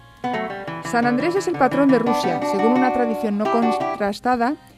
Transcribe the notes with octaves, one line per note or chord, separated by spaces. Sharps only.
B3
F#3 A3
G3
E3
E3
D3
E3
E3
D3
E3
E3
B3 D4
G3 B3
D4 F#4
D4 F#4
D4 F#4
E4 G4
D4 F#4
E4 G4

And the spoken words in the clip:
San Andrés es el patrón de Rusia, según una tradición no contrastada